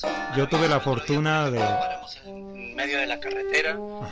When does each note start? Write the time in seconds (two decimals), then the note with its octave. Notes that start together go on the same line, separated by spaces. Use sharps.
0.04 D#3 G#3 D4 F4
0.54 A3 G4 G#5
1.57 F#3 A#3 D4 B4 F#5
2.23 G3
2.72 D4
3.23 G4
3.65 G#3